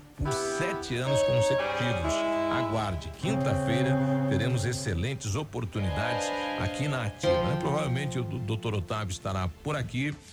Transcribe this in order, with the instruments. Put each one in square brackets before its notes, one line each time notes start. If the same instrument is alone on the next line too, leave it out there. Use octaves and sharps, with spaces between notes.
[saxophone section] B3 E4 G4
D#4 C#5
G3 C#4 G#4 C5 D5
G#3 E4
[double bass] C#3 C4
[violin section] D4 B4 C5 D#5 F5 G#5
[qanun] F3 G5 C6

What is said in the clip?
por sete anos consecutivos. Aguarde, quinta-feira teremos excelentes oportunidades aqui na Ativa, né? Provavelmente o doutor Otávio estará por aqui